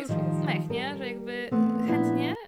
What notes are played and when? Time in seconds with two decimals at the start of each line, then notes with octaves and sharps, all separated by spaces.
0.09 D#3 F3 G3
0.70 G3 A#4
1.51 E3 A3 B3 C4
1.87 A#2 F3 B3 D4 E4